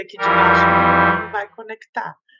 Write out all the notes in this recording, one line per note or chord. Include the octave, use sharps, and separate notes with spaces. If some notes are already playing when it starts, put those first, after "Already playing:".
F2 E3 G3 A#4